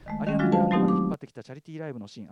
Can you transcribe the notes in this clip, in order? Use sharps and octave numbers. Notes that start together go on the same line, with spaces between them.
D#3 G#3 A3
D#3 G3 C#4
F3 F#3 G#3 D4 F4 F#4
B4 C5 F5 A5
F#3 A3 C4 D#4 G4
D6